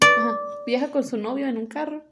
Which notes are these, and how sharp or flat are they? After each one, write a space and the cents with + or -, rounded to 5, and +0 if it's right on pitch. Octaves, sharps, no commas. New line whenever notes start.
D5 -10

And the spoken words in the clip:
Ajá. Viaja con su novio en un carro.